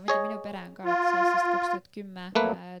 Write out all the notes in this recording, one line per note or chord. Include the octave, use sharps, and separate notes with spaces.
G#4 C#5 D#5
F4
F2 F#3 A3 A#3 B4